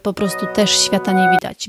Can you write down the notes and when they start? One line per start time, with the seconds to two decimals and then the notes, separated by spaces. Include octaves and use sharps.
0.18 B2 F#3 B3 D#5
1.04 B2 F#3 B3 F#5